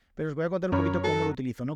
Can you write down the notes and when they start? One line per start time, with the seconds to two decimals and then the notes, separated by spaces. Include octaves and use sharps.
0.72 F#2 A#4 C#5 B5
1.04 F#3 A4